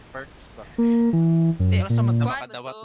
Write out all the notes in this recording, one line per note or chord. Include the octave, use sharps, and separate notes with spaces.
A#3
E3
F#2
A#2